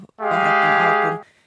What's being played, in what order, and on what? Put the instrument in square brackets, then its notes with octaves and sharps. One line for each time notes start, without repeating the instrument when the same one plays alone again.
[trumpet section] G#3 G4 G#4 F5